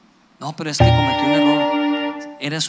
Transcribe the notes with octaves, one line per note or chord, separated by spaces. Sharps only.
E2 A#2 D4 A#4 D5 G5